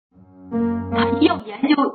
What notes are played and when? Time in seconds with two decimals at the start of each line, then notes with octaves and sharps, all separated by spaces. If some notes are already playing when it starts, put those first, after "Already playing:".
0.14 F#2
0.53 A#3
0.92 A#3